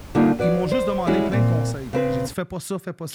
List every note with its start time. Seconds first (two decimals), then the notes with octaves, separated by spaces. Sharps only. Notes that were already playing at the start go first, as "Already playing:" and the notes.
0.15 D3 G3 A#3 D#4 F4
0.39 F#3 B4 D5
0.72 C5
1.07 G3 G#3 C#4 E4 F#4 G#4
1.32 A#2 C4
1.93 C#3 C4 B4